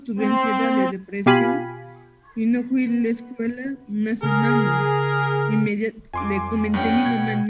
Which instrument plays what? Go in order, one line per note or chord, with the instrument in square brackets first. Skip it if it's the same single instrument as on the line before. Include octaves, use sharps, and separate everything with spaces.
[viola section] C4
[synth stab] B2 F4 G4 F5 G#5 B5
[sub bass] C#3 [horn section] G#4 A#4
[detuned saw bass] F2 [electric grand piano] G#5 C6 D6
[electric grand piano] G2 C#4 [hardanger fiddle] F#5 G5
[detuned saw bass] B2 [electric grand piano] G#6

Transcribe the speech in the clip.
tuve ansiedad y depresión y no fui a la escuela una semana. Le comenté a mi mamá